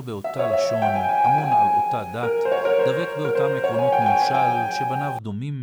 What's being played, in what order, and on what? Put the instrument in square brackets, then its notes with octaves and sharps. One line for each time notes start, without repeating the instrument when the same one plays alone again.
[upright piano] E5
C#5
E5
G5
G#5
G#5
G5
G#5
G#5
A#4
C5
C#5
A#4
C5
A#4
C5
C#5
G#5
G5
G#5
G5
G#5
G5